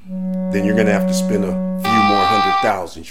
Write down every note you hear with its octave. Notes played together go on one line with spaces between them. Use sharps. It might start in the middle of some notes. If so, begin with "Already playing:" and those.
F#3
G4